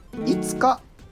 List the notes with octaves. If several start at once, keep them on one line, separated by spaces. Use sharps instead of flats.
D#3 F#3 A3 B3 D#4